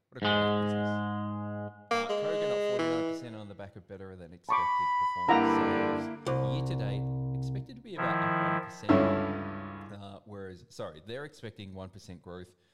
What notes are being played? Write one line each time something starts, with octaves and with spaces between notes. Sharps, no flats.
G#2 G#3
A#3
G#3
E3
A5 B5 C#6 D6
G2 D3 A#3 E4 F5 F#5 A#5
C2
D#3 F3 E4
C#2 G2 D3 C#4 E4 E5